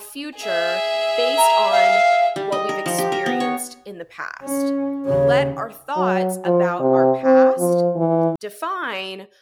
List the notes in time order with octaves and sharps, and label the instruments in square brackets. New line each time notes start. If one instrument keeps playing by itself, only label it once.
[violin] G#4 E5
[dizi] A#5
F5
[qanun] G3
D#5
A#4
F3
G4
A#4
B3
C#5
[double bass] C#4
[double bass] D#2 C#3 [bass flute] C#5
[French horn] F#3
F3
C3
C4
F3
E3